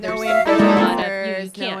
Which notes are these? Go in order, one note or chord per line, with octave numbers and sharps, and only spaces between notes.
F#4
E5 F5
D#4 E4 A4 D5
G#3 A#3
A#3 C4 F4